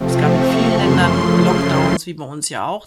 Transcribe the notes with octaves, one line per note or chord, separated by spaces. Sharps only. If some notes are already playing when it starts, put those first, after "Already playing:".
Already playing: C3 F3 A3 C4
C#6
F#2 C#3 F3 A3 C6